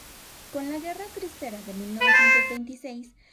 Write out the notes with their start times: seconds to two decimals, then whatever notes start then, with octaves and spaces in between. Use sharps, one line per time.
2.01 B4
2.07 A5
2.14 C5